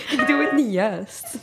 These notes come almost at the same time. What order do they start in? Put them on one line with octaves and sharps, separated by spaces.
D#5 F#4 C#5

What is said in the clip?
ik doe het niet juist.